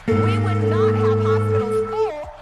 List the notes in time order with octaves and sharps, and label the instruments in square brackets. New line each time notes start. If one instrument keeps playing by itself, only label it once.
[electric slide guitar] G#2 A#3 [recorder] A4